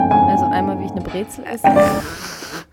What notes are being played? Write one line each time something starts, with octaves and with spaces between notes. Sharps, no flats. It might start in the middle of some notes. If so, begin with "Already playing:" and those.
Already playing: G5 G#5
G#5
G5
D5